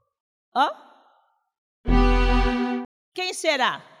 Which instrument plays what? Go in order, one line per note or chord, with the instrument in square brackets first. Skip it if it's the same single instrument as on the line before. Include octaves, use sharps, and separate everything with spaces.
[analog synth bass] F1 [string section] B3 G4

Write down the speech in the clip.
Hã? Quem será?